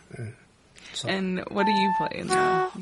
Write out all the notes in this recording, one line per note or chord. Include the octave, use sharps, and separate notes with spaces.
A5
F#4